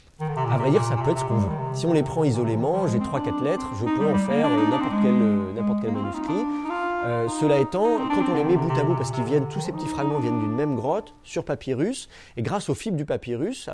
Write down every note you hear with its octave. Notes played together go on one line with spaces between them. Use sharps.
D#3
D3
C3
A#2
C3
A#2
A#2
C3
C3
G#3
G3
D#3
C3
D#3
C3
D3
A#2
C3
F3
D#3
F3
G#3
C4
D4
C4
D#4
G3
G3
A#3
D4
D#4
D4
C4
G#3
G#3
A#3
C4
F4
D#4
D4
D#4
F4
D#4
D#4
C4
D4
C4
D3
D#3
D3
C3
C3
C3
A#2
C3
D3
D#3
F3
D#4
D#4
D4